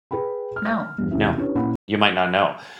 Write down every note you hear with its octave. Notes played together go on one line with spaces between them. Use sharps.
G#4 B4 G5 B5
F6
E2 G2
E1 C3 C#4 E4 E5
C#4 D4 E4 G4 B4 C#5
A#2 A#3 C#4 E4 F#5 B5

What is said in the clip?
No. No, you might not know.